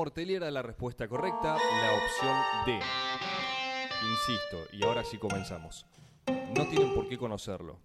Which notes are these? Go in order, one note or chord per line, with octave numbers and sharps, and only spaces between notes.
A3 A#3
B4 A#6
G4 A4 D5 A#5
C4 G4
F#3 G4
C4
D5
A#4
F5
C4
F#4
G4